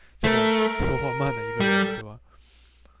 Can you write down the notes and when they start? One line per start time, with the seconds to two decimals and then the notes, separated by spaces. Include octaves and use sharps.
0.24 A3 C5
0.27 A#4
1.60 G3 A4
1.69 A#4
1.78 A4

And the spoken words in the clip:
这么说话慢的一个人，对吧？